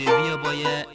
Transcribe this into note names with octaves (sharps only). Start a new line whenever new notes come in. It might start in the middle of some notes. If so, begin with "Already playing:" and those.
F4 A4 A#4 D5 A5
B4 B5
B4 B5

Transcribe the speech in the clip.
ویا بایا